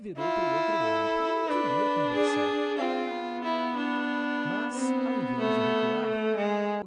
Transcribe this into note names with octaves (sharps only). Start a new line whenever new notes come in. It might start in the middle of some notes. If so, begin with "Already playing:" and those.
E4 F4
A4
D4 B4
G#4
C4 F4
B3
E4
D4
B3 C4
A3
A3
G#3